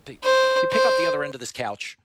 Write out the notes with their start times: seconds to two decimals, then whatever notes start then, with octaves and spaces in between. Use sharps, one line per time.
0.24 C5
0.72 C5